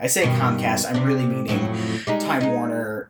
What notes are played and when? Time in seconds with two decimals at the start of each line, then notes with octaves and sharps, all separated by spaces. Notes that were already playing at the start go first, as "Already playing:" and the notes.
0.22 G2 B2 D#3
0.94 C3 D4
1.48 F2 A2 F#3
2.07 G3 G#3 D#4
2.41 G#3 D#4